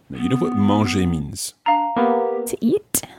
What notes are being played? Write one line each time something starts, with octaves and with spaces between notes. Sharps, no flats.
B3
D4 F5 A#5
A#3 B3 G4